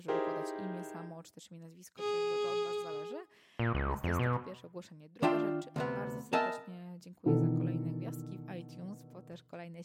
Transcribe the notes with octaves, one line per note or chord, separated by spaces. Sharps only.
D#4 E4 G4 G#4 A#4 C5
G#4
A#2
C#2
F2
B2
D#3 D4 F4 E5 G5
D2 C3 B3
B3 A#4 D#5 E5 G#5 A5
B2 D#3 E3 D4 A4